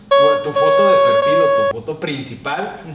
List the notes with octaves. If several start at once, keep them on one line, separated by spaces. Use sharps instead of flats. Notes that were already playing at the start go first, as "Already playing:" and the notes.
C#5
C#5
C#5